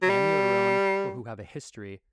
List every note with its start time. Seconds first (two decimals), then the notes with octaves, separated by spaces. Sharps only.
0.02 F#3
0.09 G3